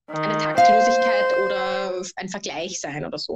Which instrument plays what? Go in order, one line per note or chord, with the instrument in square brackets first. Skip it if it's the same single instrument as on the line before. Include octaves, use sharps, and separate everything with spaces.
[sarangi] D#3
[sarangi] C5 [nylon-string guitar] F5